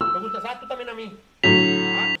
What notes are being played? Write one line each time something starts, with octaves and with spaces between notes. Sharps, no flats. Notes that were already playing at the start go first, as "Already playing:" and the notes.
E6
A2 D3 F#3 B6 F7